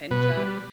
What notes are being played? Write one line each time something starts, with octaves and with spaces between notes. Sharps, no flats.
B2 B4
G3